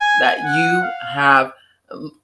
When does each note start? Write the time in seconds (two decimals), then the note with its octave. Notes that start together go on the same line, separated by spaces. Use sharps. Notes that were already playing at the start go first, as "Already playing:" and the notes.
Already playing: G#5
0.44 F#5
0.83 F5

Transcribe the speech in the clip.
that you have